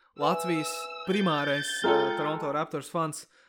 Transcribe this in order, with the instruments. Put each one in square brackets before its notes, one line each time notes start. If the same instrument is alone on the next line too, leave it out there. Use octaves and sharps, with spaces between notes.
[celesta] B4 E5 G#5 [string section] E6
[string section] G6 A6
[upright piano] G#3 F4 A4 [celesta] G5 A#5 F6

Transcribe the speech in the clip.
Latvijas primārais uh, Toronto Raptors fans.